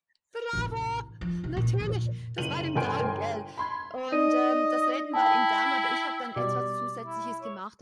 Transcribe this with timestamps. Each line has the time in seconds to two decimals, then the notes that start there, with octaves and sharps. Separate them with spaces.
0.53 A1 C3
1.21 F3
1.44 C3
1.57 A#2
1.80 F2 A#2
2.38 F#1 D#7 F#7
2.76 G1 A#4 G5 G#5 C6 D7
3.58 B5 C6 G#6
4.12 D#4 D5 D#5 D#7
5.14 E4 G5 A5
6.36 B2 G3 D5
7.05 E4
7.42 C#5